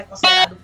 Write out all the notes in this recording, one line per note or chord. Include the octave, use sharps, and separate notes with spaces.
F#4